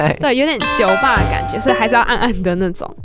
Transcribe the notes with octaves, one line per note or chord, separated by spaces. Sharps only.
D4 C5
E5 G5 F6
A1 G2
F#4 D5